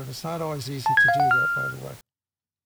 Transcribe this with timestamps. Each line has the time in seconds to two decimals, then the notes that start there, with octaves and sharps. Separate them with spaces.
0.86 A5
0.97 G#6
1.08 F5
1.20 F#5
1.31 F6